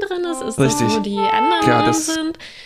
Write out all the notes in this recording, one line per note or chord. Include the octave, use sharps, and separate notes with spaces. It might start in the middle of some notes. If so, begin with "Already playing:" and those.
C4
D4
A4
G#4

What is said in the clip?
drin ist? Ist Richtig. das, wo die anderen Klar, drin sind?